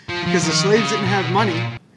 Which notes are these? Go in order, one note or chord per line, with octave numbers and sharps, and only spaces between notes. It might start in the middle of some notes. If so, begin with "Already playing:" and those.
F3
F3
D#3
C#3
B2
A#2